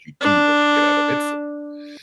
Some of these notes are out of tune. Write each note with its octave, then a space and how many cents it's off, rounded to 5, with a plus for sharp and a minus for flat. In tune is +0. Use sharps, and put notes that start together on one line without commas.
D4 +0